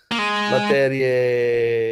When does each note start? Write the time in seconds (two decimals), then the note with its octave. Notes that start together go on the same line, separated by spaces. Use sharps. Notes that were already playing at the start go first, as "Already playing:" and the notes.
0.12 A#3
0.18 G#3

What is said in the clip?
materie